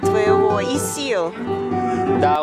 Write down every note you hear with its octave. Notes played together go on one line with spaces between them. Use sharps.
G4
G4
B4
A4
G4
F#4
F#4
G4
F#4